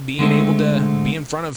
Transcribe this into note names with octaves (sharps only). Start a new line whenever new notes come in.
D3 G#3 A3 C4